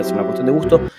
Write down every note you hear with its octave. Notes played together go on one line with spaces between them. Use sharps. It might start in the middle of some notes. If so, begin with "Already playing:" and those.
Already playing: F#3 C4 E4 G4
C2 B2 F#3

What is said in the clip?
es una cuestión de gusto,